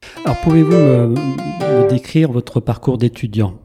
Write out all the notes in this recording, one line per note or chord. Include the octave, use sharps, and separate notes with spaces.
E4
F4
G4
A2 G3 A4
F4
F4
D3 G3 G4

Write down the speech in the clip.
Alors pouvez-vous me, me, décrire votre parcours d'étudiant?